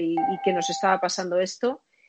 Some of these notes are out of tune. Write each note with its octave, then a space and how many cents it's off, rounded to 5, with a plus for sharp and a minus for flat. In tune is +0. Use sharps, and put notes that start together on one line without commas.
G5 +10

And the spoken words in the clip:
y, que nos estaba pasando esto.